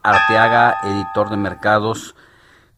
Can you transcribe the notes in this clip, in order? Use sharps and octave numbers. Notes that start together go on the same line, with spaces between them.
G5 A5 D#6 G#6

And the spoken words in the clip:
Arteaga, editor de mercados.